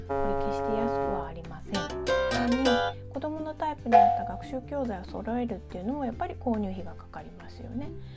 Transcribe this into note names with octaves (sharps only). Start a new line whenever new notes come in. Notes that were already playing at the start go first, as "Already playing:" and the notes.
C#3
D4 G4
F#2
G3 C5 F5
D#2 A#2 C#3 B3 D#5 G5
A#4 C5
G#4 B4 D5 F5 G5
B4 F5 F#5 G#5